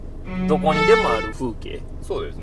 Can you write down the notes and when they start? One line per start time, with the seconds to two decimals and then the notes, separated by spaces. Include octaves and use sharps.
0.25 F#3
0.74 A4